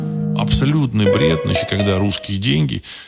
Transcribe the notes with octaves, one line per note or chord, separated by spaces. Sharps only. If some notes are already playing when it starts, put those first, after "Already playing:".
Already playing: G#2 D#3 A#3
B4
C#5
B4
C#5
E5
D#5